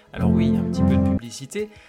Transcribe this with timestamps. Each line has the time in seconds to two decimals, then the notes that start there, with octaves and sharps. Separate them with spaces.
0.17 F1 F2 C3 F3 A3
0.76 G1 F2 C3 G3 C4